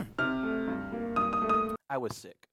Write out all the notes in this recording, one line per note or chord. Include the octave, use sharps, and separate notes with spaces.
C3 F6
A3
G2
A#3
G2 D#6
D#6
A3
D#6